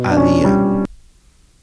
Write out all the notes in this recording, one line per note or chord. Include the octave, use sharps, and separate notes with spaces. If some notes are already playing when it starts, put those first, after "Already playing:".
Already playing: B2
D4
B2 C#4
B2 G3